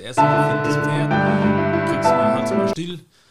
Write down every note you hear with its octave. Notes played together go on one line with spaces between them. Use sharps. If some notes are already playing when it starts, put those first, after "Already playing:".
D3 E5 A5
D3
D3
D3
D3
D3
G2 D5 G5
G2
G2
E4
E4
E4
B3 E5 A5
A2
E4
G3